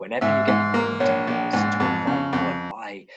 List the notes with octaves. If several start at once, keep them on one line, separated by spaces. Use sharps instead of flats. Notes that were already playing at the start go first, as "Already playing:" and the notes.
G#2 E5
G#2
A#3
A#1 C#5
A#1
G#2
F2
C#3
F2